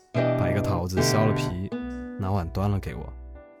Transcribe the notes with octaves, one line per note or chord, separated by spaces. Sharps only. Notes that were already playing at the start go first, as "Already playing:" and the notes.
B2 E3 D4 G4 D#5
D2 B2 D3 G4
B3